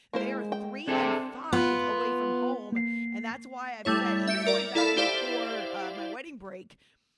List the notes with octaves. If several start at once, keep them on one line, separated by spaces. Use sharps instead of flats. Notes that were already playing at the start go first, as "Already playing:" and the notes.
G#3 A#3 E4 C5
G5
C3 C4 D4 G#4 A4
B3 F4
A#3 C7
G3 A3 E4 C#5
E5 G6 C#7 D7
A#4 D5
E4 A4 D5 F5 B5
E4 G4 C5 D5 E5 F5